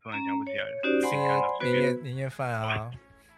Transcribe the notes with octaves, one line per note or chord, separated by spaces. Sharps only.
C#4 A#5
C#5
C#4 D#4 F#4 G4 C5 D5
C5 D5 F#5 G#5 B5 C6
B3 F#4 B4 C5